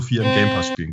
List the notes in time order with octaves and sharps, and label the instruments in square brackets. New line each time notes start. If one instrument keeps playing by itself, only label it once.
[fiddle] C4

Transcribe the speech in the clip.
4 im Game Pass spielen